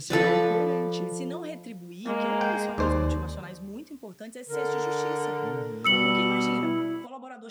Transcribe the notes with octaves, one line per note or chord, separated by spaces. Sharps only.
F3 A4 B4 D5
G#3 A#3
G5
D#2 C5 D5
D3 A#4
B2 G3 E6 C#7 F#7
E4